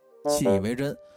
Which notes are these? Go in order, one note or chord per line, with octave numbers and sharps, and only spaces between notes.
D3
G2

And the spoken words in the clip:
信以为真，